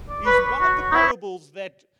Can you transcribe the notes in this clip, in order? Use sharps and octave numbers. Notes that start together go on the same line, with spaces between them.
D5
B4 C#5
F#4
D#4
E4